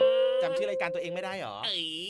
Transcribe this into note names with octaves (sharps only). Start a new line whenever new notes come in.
C5